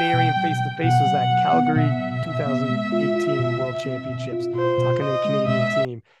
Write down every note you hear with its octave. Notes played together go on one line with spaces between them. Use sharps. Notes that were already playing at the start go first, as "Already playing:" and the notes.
Already playing: G5
B2
F#3
F#3
B2 F#5
F#3
F#3
B3
B2 E5
F#3
B2
B3
G#3
F4
F4
B2
B2
C4
B2
F4
F4 C5
B2
B2 D#5
G#3
B2 E5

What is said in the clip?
arian face to face was that calgary 2018 world championships talking to the canadian team